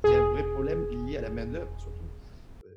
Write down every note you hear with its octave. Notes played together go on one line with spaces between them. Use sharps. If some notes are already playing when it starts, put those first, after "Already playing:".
E1 G#4